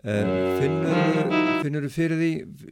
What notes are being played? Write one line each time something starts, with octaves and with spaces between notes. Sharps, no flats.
F#2 F#3
D#3 F3 G3
D#4 E4 F#4